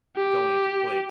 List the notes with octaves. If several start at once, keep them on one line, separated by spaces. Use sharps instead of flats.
G4